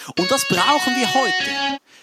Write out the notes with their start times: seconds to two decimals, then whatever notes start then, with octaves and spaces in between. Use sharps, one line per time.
0.18 C#5
0.58 F#4
1.40 C#4